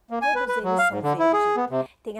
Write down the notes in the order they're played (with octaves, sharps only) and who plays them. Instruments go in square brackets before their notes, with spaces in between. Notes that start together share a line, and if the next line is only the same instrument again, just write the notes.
[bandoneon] A#3
G#5
B4
B4
F#3
F5
G#2
D3
E4
G#4
B3
C3